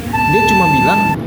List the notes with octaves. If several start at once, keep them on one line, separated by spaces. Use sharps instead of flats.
A5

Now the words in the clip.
Dia cuma bilang